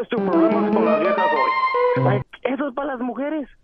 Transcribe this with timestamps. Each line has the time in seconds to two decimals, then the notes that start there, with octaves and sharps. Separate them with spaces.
0.17 G3
0.33 E4
0.51 G#3
0.73 A3
0.86 D#5
1.05 D5
1.18 A#5
1.36 C6
1.74 B4
1.96 C3